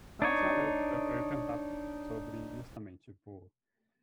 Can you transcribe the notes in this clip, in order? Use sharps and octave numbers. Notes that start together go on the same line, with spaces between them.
D4 D#4 C#5